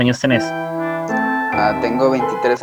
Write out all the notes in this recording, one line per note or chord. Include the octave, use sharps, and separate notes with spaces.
E3 E4 G5
D4
A3 C4 A5
D#2 C4 E5 A5 D7
A4 B4 G#5 C6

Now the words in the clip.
años tenés? Ah, tengo 23